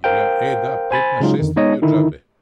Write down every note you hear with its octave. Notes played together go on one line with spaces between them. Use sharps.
A#4 C5 F5 G5
C5 G#5 B5 A6
C#3 F#3 G#3 D#4 F4
F2 D3 D#3
G#3 B3 D#4 C#5 D#5
D3 D#3 D#4 E4